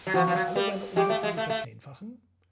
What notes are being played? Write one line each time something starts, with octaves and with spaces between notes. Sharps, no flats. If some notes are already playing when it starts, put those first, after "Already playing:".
F#3
F3 F#4
F3
F#3
G3
G#3 G4
A3
G#3
A3
A3